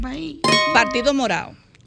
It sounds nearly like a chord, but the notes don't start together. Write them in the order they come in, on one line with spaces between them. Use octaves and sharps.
C6 D#5 C#6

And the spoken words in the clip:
Partido Morado.